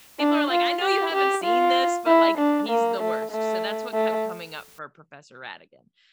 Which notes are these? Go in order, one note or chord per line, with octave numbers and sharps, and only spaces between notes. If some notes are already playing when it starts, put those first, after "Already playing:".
D4
F4
G4
G4
F4
E4
D4
A#3
A3
A3
A3